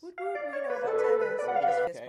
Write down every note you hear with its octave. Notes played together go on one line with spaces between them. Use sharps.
F5
D5
C#5
B4
A4
B4
A4
B4
D5
F#5
F5
B4